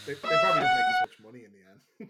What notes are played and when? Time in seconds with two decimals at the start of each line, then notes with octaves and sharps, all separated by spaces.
0.25 E5
0.60 F#5